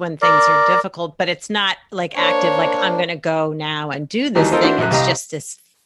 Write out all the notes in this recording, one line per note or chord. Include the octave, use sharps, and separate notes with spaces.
A#4 D5
A#3 D4 C5 C#5
D#2 D#3 E3 F#3 G3
C4 D#4 F4 A4 A#4 C5
D4 E4 F#4 C5
A#1 F#2 F#6
C2 G4 D#5 F5 A#5